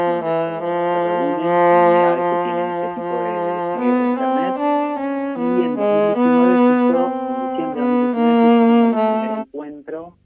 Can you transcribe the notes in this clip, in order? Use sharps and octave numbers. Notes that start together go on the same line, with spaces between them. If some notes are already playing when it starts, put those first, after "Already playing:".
Already playing: F3
E3
F3
F3
F3
F3
B3
C4
D4
C#4
B3
G#3
B3
C4
B3
A#3
A3